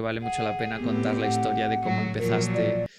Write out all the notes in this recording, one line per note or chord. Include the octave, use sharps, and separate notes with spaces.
G#4 F#5
A2 B3 C4 G4
F#5
A2 F#3 F#4
A#2 F3 F#3 A#4
D5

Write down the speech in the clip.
vale mucho la pena contar la historia de cómo empezaste